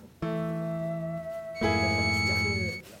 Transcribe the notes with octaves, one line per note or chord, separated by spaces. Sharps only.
E3 A3 E5
F2 G#2 A3 A#3 E4 G#4 C#7